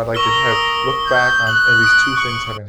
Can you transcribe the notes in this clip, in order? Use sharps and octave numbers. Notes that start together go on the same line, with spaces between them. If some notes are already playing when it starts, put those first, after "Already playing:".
A#4 C#6 E6 G7
D#6
G6
F#6 F#7
D#6 D7
C#6